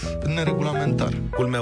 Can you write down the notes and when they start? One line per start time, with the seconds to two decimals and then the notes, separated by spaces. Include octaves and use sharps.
0.03 E2 D5
0.46 E3 F#3 G4 A#4 C#5
0.72 G#2 G4 F5 G#6
0.86 B2 E3 A3
1.33 B4 D5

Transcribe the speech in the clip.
neregulamentar. Culmea